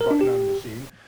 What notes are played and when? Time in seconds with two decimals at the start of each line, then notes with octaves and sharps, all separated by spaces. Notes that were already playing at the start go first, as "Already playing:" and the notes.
0.01 A#4
0.11 D4
0.21 G4